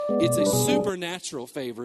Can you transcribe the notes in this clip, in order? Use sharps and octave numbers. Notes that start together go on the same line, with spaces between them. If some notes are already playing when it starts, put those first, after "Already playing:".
Already playing: D5
G#3 B3
B2
G3 D4
B4
B2 G#4
G3 D4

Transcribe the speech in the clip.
it's a supernatural favor.